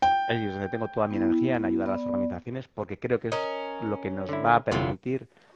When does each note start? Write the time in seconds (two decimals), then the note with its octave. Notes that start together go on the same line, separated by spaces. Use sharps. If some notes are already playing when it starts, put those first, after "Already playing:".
0.02 G5
1.11 B3 E4
1.86 B3 D5
3.32 C#4 A#4 D#5
4.29 D3 E4
4.72 G1 E2 C3 E3 F#3 F4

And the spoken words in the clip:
es donde tengo toda mi energía en ayudar a las organizaciones, porque creo que es lo que nos va a permitir